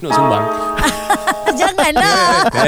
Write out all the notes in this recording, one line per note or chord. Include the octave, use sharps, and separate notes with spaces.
A3 D#4 G#4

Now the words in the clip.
note sumbang Janganlah.